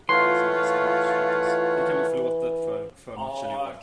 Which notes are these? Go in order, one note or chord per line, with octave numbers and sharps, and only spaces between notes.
E3 A3 F4 C#5 F#5 C6